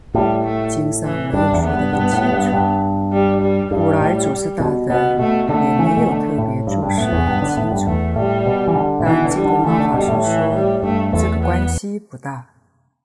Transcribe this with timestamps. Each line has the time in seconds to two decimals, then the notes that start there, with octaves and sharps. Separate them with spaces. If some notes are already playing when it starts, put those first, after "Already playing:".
0.14 A2 G3
0.44 A3
1.04 E3
1.33 G2 D4
1.53 E2
1.63 B3
1.73 G2
1.93 G2
2.13 A2
2.32 G2
2.52 G2
3.12 G3
3.41 G3
3.71 G2 G3
4.01 A2
4.60 B2
4.90 B2 B3
5.19 B2 A3
5.49 D3 A3
5.79 E3
5.97 B2
6.08 D3
6.38 A2
6.67 G2
6.83 G2
6.98 A2 B3
7.12 E2
7.27 G2
7.42 D3
7.57 A2
7.72 G2
7.87 E2 A3
8.15 A2 G3
8.46 B2
8.68 E3
8.76 D3
9.00 A2
9.05 B2 E3
9.24 D3
9.34 G3
9.45 D3
9.65 E3 A3
9.80 D3
9.94 B2 G3
10.08 A2
10.23 E3
10.53 G3
10.83 G2 A3
11.13 E2 A3
11.43 B3